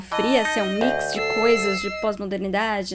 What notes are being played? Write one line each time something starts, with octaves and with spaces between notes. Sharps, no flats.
E3 D#5 A5
D#4
D2 G6
A4 E6 C7
D#5